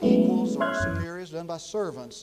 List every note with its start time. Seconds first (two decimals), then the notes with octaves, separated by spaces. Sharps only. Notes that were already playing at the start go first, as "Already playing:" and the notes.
0.02 F#3 G#3 A3 B3 C#4 E4
0.60 C#5 E5 C6 F6 F#6 G#6
0.80 F#2 E3